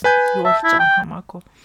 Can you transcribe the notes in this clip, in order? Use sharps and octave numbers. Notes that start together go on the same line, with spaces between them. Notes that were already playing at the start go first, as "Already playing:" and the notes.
B4 G#5 G6
E5 A5
E4
G5